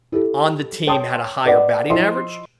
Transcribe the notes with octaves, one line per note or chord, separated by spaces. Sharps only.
E4 G4 A4
C#5 G5 A5 C6 D#6
B4 D5 D#5 F#5
F3 E4 D#5 C6